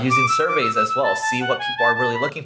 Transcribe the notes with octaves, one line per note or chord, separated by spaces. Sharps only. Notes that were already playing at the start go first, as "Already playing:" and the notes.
D6
E6
D6
E6
E6
E6
A5
A5
F#5
G#5
A5
A5
B5